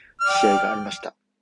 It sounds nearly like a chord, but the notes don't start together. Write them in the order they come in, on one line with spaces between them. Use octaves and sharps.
F6 D5 G5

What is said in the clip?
試合がありました。